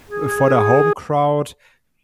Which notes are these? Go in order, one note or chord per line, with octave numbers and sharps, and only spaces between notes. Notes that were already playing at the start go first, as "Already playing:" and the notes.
G#4
G#4